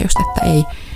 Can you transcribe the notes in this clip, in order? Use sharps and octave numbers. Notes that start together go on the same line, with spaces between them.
B5
F#5
F5